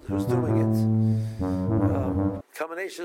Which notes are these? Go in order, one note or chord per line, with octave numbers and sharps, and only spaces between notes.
G2
B2
A2
F#2
A2
G2
F#2
F#2
G2